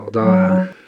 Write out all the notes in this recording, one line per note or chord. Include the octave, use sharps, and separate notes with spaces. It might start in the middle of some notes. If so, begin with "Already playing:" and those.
F#3
F#3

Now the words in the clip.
og da